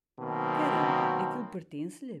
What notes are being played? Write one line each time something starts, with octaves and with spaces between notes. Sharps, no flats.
B2 D#3 F#3 A#3 C4